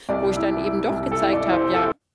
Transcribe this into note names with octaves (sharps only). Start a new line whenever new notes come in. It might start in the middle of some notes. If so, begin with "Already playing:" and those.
C2 D5
E4
E4
C2
A4
E4
D5
E4
C5
A4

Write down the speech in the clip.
wo ich dann eben doch gezeigt habe, ja,